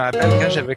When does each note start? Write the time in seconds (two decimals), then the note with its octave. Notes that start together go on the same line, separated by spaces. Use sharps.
0.13 A#3
0.22 G#2
0.31 F#3